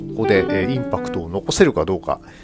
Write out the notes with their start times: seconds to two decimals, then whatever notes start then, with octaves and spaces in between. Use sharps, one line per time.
0.24 G4
0.34 F#4
0.48 D4
0.62 B3
0.76 C#4
0.96 B3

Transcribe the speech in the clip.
こで、えインパクトを残せるかどうか、